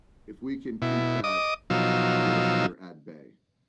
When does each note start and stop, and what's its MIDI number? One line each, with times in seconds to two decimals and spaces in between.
0.82 1.20 47
0.82 1.20 64
1.24 1.54 75
1.24 1.54 86
1.24 1.54 87
1.70 2.66 47
1.70 2.66 53
1.70 2.66 54
1.70 2.66 63
1.70 2.66 77
1.70 2.66 88